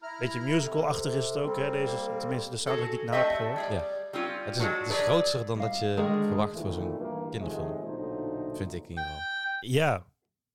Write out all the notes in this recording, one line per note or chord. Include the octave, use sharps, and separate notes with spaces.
E4 A#5 F6
C3 A4
G3 A#3 C4
F#4 G#4 A4
A3 C4 D4 G4 D#5 E5
G3 G#4 D5
G3 C4 C#4 F4
F#3 G#3 D4 F#4
F#3 G#4 B4 D5
G3 D#5 F5
D3 D#3 G#3 G#4 A#4
D2 A#2 D#3 E3 A3
D2 G2 E3 A#3
A2 C3 D#3 F3 G#3 A3
B1 A#2 D3 A3 D#4 C5
G5